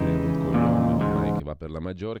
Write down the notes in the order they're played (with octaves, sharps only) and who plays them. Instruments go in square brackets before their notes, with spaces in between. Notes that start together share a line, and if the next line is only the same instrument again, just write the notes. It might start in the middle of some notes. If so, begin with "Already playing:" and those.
Already playing: [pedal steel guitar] C#3 E3 G#3 D#4 G4
[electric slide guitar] A#2
G#2